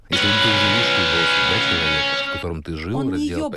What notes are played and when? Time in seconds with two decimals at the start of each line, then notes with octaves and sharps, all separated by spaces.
0.13 C#4 B4